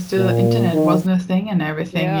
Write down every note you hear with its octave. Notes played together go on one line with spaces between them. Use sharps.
A#2
D#3